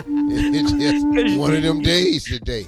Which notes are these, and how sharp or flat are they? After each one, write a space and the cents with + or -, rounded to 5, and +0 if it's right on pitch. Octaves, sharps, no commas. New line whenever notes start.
D4 -10